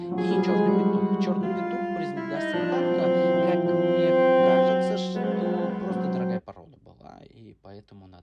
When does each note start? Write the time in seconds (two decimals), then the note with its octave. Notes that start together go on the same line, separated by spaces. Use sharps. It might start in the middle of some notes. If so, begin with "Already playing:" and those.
Already playing: F3
0.11 F#3
0.17 G#4
0.30 G3
0.43 G#4
0.49 G#3
0.68 G3 F#4
1.42 G3 F4
2.16 E4
2.35 D#4
2.54 F3 D4
2.73 C4
2.91 F#3
3.05 F3
3.18 E3
3.33 F3
3.65 F3 C4
4.40 F#3
5.15 G#3 B3
5.24 C4
5.32 B3
5.42 C4
5.52 B3
5.60 C4
5.70 B3
5.89 F#3 C4